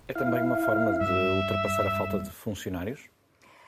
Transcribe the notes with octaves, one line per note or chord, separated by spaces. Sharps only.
E4 F5
G2 E5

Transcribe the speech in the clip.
É também uma forma de ultrapassar a falta de funcionários?